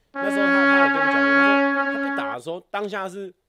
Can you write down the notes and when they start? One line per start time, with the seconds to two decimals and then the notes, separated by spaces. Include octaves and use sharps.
0.16 C#4
0.96 C#4
1.75 C#4